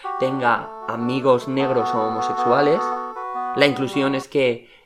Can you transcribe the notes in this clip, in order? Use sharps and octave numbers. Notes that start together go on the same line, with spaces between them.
F#4 G4
D4
A3 A4
A3
F#4
D4
A3
A3
B3 A4
F#4
B3
F#4
B3
F#4
B3
F#4
F#4 B4
B3
G3
G3
F#4